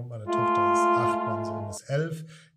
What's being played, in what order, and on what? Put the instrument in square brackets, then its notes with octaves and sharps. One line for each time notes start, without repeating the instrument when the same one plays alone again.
[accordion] G#3 A3 [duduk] F4